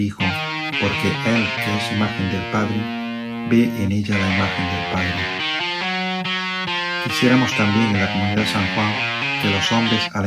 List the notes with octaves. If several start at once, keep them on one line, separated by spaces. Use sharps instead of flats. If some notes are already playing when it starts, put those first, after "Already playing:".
F3
D#3
C#3
D#3
C#3
A#2
C3
A#2
G#2
A#2
G#2
F#2
F2
F2
F#2
D#3
F3
F#3
F#3
F3
D#3
C3
G#2
F2
F#2
G#2
C3
A#2
C#3
D#3
F#3
D#3
F3